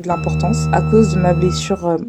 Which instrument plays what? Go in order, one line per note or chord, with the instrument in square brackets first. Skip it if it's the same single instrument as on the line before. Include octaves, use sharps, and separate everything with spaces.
[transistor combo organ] D#2 E6